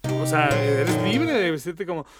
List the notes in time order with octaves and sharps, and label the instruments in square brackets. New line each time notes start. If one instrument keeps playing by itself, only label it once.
[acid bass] C3 [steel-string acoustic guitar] D#4 G4
[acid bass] A#2 [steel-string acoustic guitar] F#3 C5
[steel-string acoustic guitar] F#2 D3 D#3
A#3